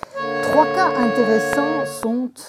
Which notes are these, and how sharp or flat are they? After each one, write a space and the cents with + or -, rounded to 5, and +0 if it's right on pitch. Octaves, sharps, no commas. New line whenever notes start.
D3 +0 A#3 +0 C#5 -5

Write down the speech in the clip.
trois cas intéressants sont